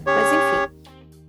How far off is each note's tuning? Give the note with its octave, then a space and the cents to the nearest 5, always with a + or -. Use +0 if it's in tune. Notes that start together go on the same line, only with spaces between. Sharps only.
C#4 +0 G4 +25 C#5 +0